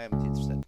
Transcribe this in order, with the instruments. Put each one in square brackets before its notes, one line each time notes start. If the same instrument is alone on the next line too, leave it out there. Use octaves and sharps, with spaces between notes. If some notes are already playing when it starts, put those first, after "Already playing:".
[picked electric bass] C#2